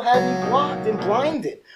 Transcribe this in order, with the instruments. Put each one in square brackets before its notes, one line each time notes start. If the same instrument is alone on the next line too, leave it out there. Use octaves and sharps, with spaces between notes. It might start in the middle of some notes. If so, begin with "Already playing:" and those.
[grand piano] C#2 [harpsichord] F#3
[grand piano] B2 A#3 D#4
C#2
B2 A#3 D#4